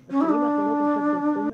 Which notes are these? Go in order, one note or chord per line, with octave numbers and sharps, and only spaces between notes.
C#4
E4
D4